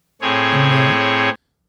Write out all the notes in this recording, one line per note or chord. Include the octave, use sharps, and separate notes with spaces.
A2 C4 G#4 C#5